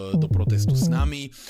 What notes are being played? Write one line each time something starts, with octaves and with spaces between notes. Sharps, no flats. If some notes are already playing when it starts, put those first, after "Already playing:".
D#3
F#2
G#2
C3
E3
C2